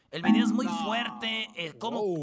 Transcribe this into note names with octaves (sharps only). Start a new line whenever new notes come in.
G#3 A3 B3 D#4